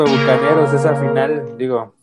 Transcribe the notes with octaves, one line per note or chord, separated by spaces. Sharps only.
C#3 A#3 A#4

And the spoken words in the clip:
de Bucaneros, esa final, digo,